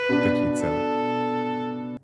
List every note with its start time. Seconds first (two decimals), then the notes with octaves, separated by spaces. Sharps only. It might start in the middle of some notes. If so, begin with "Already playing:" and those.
Already playing: B4
0.09 B2 B3 D4
0.58 A4